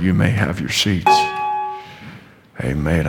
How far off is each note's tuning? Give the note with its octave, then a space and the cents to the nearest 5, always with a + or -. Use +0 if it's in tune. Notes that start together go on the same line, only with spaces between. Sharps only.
G4 -45 G#5 +20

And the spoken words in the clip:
You may have your seats. Amen.